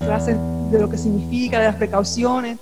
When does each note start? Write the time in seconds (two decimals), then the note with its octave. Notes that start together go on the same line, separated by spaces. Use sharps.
0.01 E2
1.47 F2